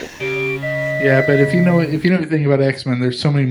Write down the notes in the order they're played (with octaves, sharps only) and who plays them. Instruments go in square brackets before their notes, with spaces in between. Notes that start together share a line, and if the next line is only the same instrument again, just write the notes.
[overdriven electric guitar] C#3 [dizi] G4 [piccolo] D7
[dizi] D#5 [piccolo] B6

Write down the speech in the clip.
yeah, but if you know if you know anything about X Men, there's so many